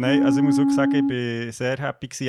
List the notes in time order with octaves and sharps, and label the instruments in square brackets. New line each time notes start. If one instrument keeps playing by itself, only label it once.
[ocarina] C#4